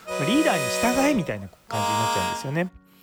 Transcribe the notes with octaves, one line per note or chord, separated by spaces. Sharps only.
F#3 B4 D#5
G#3 A#3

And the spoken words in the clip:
リーダーに従えみたいな感じになっちゃうんですよね。